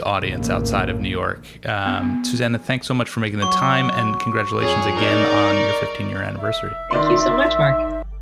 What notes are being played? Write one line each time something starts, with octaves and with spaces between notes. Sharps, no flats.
A#1 D#2 A2 C#3 A#3
B3
F#3 C#6
F2 G#4 C#5
D#4 A#4 D5
E5
D#3 D5 C6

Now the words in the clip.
audience outside of New York. Um, Susanna, thanks so much for making the time and congratulations again on your 15 year anniversary. Thank you so much, Mark.